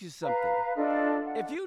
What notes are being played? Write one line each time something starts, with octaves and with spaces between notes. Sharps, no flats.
B4 F5 A#5
D4 F4 A4 D#5
F#5